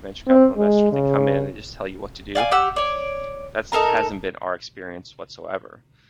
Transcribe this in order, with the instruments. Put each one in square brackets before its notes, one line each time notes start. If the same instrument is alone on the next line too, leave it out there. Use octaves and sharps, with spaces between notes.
[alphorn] C4
G#3
C#3
[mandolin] D5 F5 G5 G#5
G4 F#5 E6
C#5 D5
D#4 A4 A#4 A#5